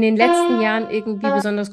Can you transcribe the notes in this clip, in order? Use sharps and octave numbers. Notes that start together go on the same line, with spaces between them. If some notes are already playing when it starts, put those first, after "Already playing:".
F4
C#4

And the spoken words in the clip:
den letzten Jahren irgendwie besonders